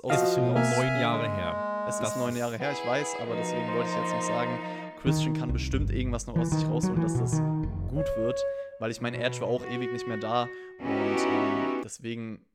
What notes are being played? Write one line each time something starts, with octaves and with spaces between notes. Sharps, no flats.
F3 F#4 D#5 F5
A#3 E5 G#5 F6
G#3
B3 E4 G#4
B2 F3 A#3 D#4
C5
D#3
C2
G1
E3
D#3
F#3
E3
B2
D#3
F1
C#5
B2
F#4
B3 C#4 D#4 E4 F#4 G4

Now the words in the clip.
aus sich raus. ist neun Jahre her. Es das ist neun Jahre her, ich weiß, aber deswegen wollte ich jetzt noch sagen, Christian kann bestimmt irgendwas noch aus sich rausholen, dass das gut wird, weil ich meine, Edge war auch ewig nicht mehr da und ähm, deswegen